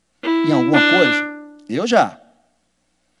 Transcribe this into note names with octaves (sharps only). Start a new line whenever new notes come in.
E4
D4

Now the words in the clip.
Em alguma coisa? Eu já.